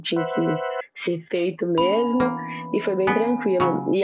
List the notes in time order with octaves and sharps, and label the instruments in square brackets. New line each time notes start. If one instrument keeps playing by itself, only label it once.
[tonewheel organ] B4 C5 E5 F#5
[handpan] A#3 C#4 D4 [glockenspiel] B5
[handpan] E3 B3 [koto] A#3
[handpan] A#3 C#4 [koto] B3 [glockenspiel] G#5
[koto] C#3 F#3 [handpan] D#4 F4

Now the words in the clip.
tinha que ser feito mesmo e foi bem tranquilo. E